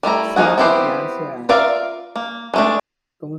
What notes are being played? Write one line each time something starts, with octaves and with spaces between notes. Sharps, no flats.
G3 A3 E4 A#5
F3 A#3 D#4 G#4 F#5
B3 C4 E4 G4 C5
F4 A#4 D5 E5 F5
A#3
G#3 A3 D4